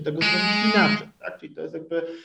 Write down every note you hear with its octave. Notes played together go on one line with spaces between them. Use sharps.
G#3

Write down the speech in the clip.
tego zrobić inaczej. Tak? Czyli to jest jakby